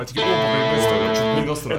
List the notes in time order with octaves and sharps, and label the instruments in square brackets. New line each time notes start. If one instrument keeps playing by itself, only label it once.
[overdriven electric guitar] A3 E4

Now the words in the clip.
А такие, оба, блин, это, Ой, а достраивает.